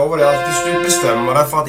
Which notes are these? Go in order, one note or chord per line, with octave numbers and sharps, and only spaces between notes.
F4 C5